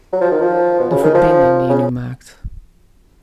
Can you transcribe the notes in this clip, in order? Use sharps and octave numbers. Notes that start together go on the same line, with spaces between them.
F#3
F3
D#3
F3
B2
C#3
D#3
F3
C#3